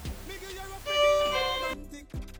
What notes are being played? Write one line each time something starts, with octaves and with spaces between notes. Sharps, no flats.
D5
C5